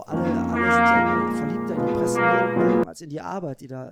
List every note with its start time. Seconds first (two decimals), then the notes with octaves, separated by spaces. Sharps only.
0.12 F2 D#3 A#3 C#4
0.53 A#3
0.94 A#2 F3 G#3
1.75 B2 G#3 B3 F4
2.15 A#3
2.56 A#2 F#3 B3 F4 G#4